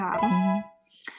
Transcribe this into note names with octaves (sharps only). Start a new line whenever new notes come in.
E5 G#5 B5